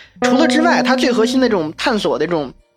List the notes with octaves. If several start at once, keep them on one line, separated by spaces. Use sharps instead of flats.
B3 C5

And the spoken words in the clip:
除了之外，它最核心的这种探索的这种。